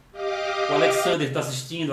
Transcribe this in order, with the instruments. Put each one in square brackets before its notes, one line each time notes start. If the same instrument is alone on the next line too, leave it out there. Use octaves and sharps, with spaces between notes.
[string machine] G4 D#5 F5 D6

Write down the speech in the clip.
O Alexander está assistindo.